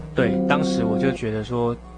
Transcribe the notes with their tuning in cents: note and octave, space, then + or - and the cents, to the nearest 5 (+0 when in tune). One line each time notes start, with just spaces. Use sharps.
F#3 +35 C4 +0 F4 +0